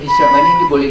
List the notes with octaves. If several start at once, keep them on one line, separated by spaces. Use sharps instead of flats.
B5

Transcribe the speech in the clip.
history of money ni boleh